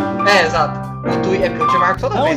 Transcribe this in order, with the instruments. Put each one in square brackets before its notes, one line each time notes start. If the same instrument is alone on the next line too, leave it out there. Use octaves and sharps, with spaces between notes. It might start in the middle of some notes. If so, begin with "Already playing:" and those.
Already playing: [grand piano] A2 G3 D4
D6
A2 F3 A#3 D4
D6
C6
D6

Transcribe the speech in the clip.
É, exato. O Twitter. É porque eu te marco toda não vez.